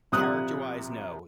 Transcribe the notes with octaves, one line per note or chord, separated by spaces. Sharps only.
A#1 C3 D#6 F#6